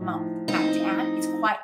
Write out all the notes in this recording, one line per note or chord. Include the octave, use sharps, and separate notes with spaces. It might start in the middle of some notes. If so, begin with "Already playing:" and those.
Already playing: A2 F3 D#4
C4 D#4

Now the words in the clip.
mapped, mapped out, it's quite